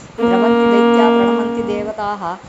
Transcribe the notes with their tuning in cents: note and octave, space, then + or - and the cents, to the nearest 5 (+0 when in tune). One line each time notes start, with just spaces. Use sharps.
A#3 +15 C#4 +0